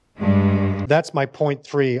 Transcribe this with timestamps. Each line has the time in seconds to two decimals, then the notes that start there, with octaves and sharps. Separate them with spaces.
0.19 G2 G#3